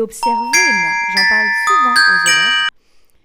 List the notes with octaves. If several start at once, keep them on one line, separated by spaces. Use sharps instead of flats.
A#5
G#6 C7 D7
A6 B6
D#6
G6 G#6
A#6 D7 F#7